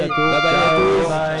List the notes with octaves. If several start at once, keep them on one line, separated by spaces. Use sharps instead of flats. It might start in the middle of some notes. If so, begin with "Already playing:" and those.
F5 D6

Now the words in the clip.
bientôt. Bye bye Ciao. à tous. Bye.